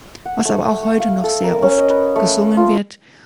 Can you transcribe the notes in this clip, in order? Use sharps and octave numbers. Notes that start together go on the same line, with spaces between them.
F#5
A3
A3
C#6
F5
A4
A#4
C#4
D#5
B4
A3
F4